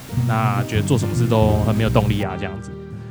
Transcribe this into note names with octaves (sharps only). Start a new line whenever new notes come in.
B2 A#3
G2 D3 F#3
B2 E3
E2 C3 A3
A#1 G#3 B3
B1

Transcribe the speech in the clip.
那觉得做什么事都很没有动力啊这样子。